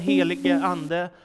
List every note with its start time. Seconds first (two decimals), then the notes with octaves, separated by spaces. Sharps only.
0.08 C#4
0.45 C#4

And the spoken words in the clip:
helige Ande